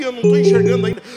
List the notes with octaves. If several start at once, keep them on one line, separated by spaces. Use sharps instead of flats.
F3 G#4
G4
A#2
G4